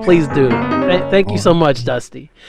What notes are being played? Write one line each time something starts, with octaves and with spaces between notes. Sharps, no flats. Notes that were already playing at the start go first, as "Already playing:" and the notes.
Already playing: A3
F#1
E2 B2 G3
F#1 A#3
B3
F2 C3 D#4
C#4
F#1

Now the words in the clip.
Please do. Th- thank you so much, Dusty.